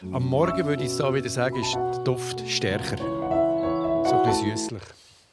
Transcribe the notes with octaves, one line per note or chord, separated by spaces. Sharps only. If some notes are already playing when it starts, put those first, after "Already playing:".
Already playing: F#2 A3 C#4
C#4
C#6
C#4 E5 E6
B2
B2
B2
B5
A5
B2 F#4 F#5
B2
A3
C#2
E3 C#5
F#5
E3 E5
E3 C#5
E5
E3
F#4 F#5
A3 A4 A5